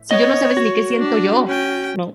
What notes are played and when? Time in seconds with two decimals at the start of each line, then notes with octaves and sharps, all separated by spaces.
0.11 B3 C#5 D#5
0.57 F#4
0.99 D4
1.47 C#4 G5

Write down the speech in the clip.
si yo no sabes ni qué siento yo? ¿No?